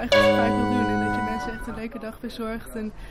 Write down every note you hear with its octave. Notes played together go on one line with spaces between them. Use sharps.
G#2 C#5 F#5 B5